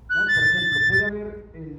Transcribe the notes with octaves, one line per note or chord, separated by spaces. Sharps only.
F#6
A6